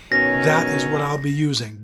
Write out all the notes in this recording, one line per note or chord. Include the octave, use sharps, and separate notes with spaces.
B2 D#3 F#3 C#4 A#6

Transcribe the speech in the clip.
that is what I'll be using.